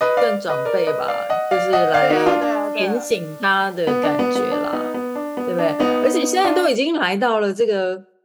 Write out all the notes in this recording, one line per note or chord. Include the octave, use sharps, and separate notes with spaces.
B4 D#5
D5 F5
B4 D#5
A#4 D5
B4 D#5
D5 F5
D#5 F#5
D5 F5
D#5 F#5
D5 F5
D#4 F#4
D4 F4
D4
B3
D4
B3
B3
D4
B3 D#4
B3
D4
B3
D4
B3 D#4
D4 F4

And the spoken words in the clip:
算长辈吧，就是来点醒他的感觉啦。对不对？对啊，而且现在都已经来到了这个